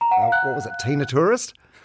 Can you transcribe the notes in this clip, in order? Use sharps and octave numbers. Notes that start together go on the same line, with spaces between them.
A#5
F#5
F5
F#6